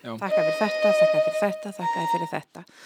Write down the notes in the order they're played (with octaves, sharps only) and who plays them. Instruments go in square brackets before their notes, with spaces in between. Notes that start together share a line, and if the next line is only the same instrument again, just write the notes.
[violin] D#5
A#5